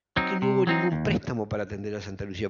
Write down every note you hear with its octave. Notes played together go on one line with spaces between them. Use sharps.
F#3 C4 D#4
C3
F#3 C4 D#4
D#2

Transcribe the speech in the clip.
¿Por qué no hubo ningún préstamo para atender a Santa Lucía?